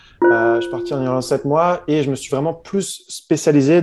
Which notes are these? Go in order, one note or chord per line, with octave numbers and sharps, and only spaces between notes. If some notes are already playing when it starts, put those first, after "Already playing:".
F4 C5